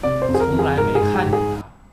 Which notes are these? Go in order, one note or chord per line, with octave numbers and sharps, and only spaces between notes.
C3 D5
C5
F2
G#4
A#4
F2
G#4
G#2 A#4
G#4
G#2
G4
G#2
G#4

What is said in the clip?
从来没看见他，